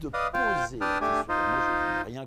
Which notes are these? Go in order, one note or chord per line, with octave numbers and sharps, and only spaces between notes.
B4 D5 D#5 F5 D#6
F4 C5 F5 G5
D4 B4 G5 A5 D#6 F6
A3 D4 G4 G#5
D#4 F4 C5 D#5